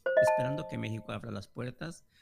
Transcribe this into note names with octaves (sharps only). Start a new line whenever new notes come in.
C5
D#5
A5